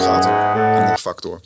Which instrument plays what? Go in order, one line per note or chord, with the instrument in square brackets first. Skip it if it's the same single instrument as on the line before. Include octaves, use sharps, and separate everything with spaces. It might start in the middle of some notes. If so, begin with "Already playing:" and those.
Already playing: [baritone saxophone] F#2 [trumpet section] B3 E4 G#4 D#5 F#5
[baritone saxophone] G#2
[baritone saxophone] A2 [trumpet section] E4 A4 D#5 F#5